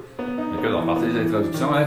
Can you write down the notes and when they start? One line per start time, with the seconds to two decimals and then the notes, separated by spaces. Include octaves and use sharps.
0.19 B3
0.38 D#4
0.58 B3
0.77 E3
0.96 B3
1.15 E3
1.35 D4
1.54 D#3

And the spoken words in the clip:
Écoute, on partait des introductions, hein.